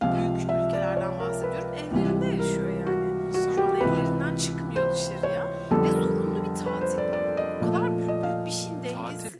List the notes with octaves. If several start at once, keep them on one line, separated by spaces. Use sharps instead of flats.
C#2 C3 F3 F5
E5
D5
C#5
A#4
B4
C#2 C3 E3 G3
A#4
F#4
F#4
G4
C#2 C3 E3 B4
C5
C#5
F2 D3 G3 B3 A4
A#4
B4
C5
D5
D5
D#5
A#2 F3 A3
D#5
F5